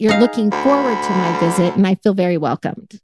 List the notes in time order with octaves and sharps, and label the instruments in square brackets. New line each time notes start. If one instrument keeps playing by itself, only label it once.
[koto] D#4 F5 [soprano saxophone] G#4
[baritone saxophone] D2 [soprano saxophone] B5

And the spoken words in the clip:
You're looking forward to my visit, and I feel very welcomed.